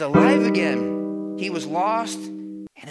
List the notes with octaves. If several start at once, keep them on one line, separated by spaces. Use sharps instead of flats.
G3 D#4 B4 D5